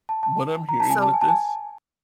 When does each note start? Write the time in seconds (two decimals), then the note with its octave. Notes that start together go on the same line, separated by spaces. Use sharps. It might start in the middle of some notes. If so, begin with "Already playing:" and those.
0.09 A5
0.23 A5
0.69 A#5
0.80 A5
0.90 G#5
1.02 A5
1.14 G#5
1.21 A5
1.29 G#5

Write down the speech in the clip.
what I'm hearing So- with this,